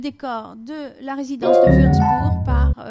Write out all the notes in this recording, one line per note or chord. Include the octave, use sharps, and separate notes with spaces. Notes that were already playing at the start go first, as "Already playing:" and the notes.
F4 F#4 C5 C#5 D#5 F5
C#2 D3 F#3 C4 A#6
F2 D3 G#3 F#5
F#5 A5 B5
F2 G#2
C#2